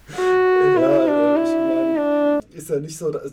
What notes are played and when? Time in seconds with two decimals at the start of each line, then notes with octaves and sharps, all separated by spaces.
0.17 F#4
0.77 E4
1.07 D4
1.36 E4
1.97 D4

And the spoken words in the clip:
ja, äh, ich meine, ist ja nicht so,